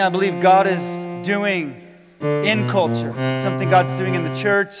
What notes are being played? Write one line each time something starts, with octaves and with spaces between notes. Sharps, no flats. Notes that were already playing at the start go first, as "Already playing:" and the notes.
Already playing: F3
D3
B2
A#2
C3
C3
C3